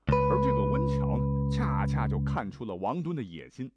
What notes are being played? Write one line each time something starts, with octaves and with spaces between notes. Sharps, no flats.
C#2 B4